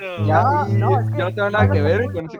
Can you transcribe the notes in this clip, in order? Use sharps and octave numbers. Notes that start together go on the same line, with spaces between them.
G#2
A2
G2